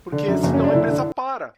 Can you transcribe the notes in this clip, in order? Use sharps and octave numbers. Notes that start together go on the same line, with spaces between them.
D3
F#2
F#1
C#4
F#1 D4
D3 E4
D3